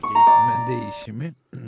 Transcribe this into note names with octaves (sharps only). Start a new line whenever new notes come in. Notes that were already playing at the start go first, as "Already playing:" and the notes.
C#6
A#5
D5